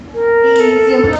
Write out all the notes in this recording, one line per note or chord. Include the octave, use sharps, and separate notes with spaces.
A#4
A4